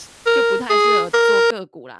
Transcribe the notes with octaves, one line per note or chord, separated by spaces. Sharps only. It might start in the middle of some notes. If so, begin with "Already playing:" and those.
A#4
G#4
A#4